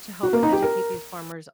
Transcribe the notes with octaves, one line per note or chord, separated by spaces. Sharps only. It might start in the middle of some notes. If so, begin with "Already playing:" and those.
F#4
A#3
D#4
G4
A#4